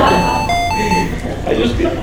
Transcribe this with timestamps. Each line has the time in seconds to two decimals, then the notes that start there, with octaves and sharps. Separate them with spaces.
0.07 A5
0.49 F5
0.71 A5
0.91 A5